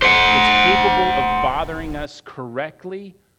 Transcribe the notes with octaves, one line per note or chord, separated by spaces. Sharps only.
C5 F#5